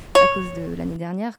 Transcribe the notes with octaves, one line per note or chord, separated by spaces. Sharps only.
C#5